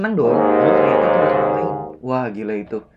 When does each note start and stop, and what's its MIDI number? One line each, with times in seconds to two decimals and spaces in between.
0.23 1.91 39
0.23 1.91 44